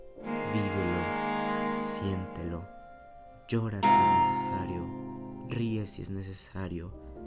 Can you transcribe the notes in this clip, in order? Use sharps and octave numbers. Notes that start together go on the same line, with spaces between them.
D#3 G#3 A#3
G#2 C3 F4 A#5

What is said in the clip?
vívelo, siéntelo, llora si es necesario, ríe si es necesario,